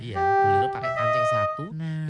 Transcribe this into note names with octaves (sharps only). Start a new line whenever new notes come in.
G4
E5
D#5